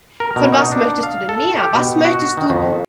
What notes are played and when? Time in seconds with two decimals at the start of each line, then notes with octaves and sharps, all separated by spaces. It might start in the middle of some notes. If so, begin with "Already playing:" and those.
0.20 A#4
0.36 B2
0.52 D#4
0.72 D4
1.03 F5
1.29 A4
1.58 G4
1.74 B2
2.05 F#4
2.37 D#3
2.50 F2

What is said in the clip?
Von was möchtest du denn mehr? Was möchtest du